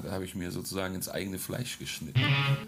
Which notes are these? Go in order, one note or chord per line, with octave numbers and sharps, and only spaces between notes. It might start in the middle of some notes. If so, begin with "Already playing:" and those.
C3
D4
C#3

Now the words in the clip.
da habe ich mir sozusagen ins eigene Fleisch geschnitten.